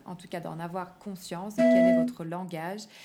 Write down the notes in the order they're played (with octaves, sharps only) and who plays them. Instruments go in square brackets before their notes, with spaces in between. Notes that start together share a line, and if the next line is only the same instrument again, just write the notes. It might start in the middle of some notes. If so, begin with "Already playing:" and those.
[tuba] B3 [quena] E5